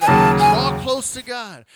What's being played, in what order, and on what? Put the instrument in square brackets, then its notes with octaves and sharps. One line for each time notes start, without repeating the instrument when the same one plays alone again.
[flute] G#5
[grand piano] D#2 C#3 F#3 A#3 [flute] A5
[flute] G#5